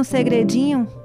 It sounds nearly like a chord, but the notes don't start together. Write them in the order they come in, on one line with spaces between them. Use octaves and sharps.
G3 D#3 C#4 E4 F3